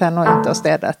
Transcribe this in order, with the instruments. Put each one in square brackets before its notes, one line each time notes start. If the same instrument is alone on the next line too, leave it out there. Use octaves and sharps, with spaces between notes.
[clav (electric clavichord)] G2 D3 F#3 A3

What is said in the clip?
han inte har städat